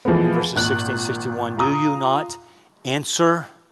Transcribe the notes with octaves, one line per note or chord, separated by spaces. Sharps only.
E3 F3 G#3 A3 B3
G#1 A#2 F#6 F#7
F4 A#5 D#6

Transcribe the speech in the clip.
in verses 16 61. Do you not answer?